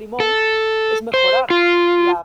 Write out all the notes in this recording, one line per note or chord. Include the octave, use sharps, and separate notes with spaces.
A4
C5
F4